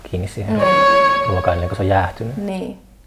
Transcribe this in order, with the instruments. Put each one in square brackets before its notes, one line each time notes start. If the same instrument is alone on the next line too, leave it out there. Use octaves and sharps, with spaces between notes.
[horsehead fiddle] C#5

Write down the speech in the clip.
kiinni siihen. Mm. ruokaan ennen kuin se on jäähtynyt. Niin.